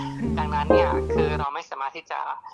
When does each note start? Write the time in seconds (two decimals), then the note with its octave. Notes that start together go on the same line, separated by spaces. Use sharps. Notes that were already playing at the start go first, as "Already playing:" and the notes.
Already playing: C#3
0.24 D#2
0.70 D#2 G#4 C5
0.92 G4
1.09 A#4
1.15 D#2 G#4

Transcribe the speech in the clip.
อืมดังนั้นเนี่ยคือเราไม่สามารถที่จะ